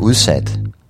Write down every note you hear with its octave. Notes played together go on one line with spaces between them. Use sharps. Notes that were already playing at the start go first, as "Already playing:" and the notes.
Already playing: G#1 G#2
B3
A#3